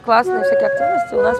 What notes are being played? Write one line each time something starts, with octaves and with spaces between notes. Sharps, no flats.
F#4
C#5
F5
B4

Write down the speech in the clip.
классные всякие активности. У нас